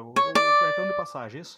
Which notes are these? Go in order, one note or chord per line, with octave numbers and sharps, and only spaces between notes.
C#5
D5